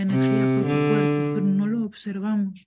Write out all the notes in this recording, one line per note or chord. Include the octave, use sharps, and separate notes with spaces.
C3
D3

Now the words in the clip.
energía por tu cuerpo, pero no lo observamos,